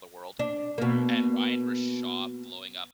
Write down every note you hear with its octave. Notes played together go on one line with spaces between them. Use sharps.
D4
B2 A#3